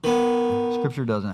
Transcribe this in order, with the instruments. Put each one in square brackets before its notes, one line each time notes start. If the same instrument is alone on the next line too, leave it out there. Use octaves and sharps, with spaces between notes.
[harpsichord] D#3 B3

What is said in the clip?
Scripture doesn't